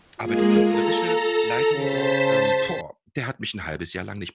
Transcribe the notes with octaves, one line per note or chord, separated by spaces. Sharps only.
G#3 A#3 F4 G#4
A4 A#5
C#3 C5 A5 B6